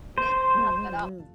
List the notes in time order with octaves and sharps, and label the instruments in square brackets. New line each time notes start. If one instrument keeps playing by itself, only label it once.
[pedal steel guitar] C5